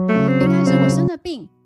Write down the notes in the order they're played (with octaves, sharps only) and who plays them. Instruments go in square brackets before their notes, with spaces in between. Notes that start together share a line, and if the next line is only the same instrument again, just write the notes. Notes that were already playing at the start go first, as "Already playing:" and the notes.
Already playing: [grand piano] F#3
[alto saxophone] A3
[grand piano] C#3
[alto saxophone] C4
[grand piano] F#3
[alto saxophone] C#4
[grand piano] C#3 [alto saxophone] C4
[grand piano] C#3